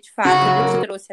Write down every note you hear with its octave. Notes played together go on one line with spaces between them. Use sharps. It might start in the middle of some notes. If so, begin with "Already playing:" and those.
C#3 F#4
F#3
A#3